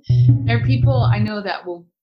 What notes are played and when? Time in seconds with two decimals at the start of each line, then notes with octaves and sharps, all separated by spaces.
0.10 B2
0.28 A#2 C#4
0.47 A#2
0.65 A#2
0.83 A#2
1.02 A#2